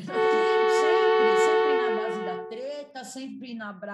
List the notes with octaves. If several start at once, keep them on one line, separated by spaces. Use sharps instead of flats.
F#4 A4